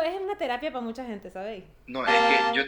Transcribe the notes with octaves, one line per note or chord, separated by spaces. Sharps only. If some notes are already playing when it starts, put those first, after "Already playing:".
C3 A#3 G4 F5 A5